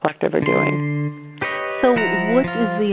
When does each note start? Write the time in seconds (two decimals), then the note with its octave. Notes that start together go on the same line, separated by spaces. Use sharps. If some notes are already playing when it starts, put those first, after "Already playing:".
0.42 D3 C6
1.42 G4 B4 C#5 D#5
1.96 F3 E4 F#5 A#5
2.44 F3 F4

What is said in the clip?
Collective are doing. So, what is the